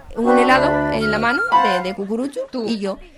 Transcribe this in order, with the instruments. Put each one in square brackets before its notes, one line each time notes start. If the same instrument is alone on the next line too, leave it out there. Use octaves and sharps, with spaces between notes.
[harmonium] C4 D4 F#4 [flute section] B4
[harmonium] D2 [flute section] D4 B5
[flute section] F6
[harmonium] C5 F#5 A5 [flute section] F5 [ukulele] B5